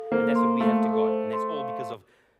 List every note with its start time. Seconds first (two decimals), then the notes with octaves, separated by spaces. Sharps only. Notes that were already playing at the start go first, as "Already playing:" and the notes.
Already playing: A4 F5
0.12 A#3 C5
0.35 C6
0.60 A3 F5
0.84 A4
1.08 C5
1.33 C6
1.57 F5